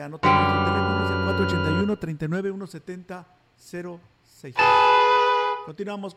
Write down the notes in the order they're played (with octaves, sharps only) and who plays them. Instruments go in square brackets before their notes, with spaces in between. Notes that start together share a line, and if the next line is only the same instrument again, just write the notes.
[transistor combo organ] F#2 B4 F6 [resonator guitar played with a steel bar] D3 G3 G4
[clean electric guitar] G#4 A5 [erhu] B4